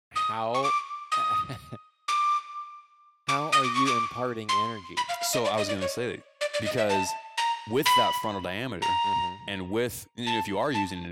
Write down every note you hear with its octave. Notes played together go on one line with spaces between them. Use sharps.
D#6
C#6
D6
D#6
D6
D6
D#6
D6
C#6
D6
C6
B5
F5
F5
D#5
D5
D#5
D5
C#5
D5
D5
D#5
E5
A5
A#5
B5
A#5
A5
A5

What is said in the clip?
how how are you imparting energy? so I was going to say because with that frontal diameter Mm-hmm. and with you know if you are using an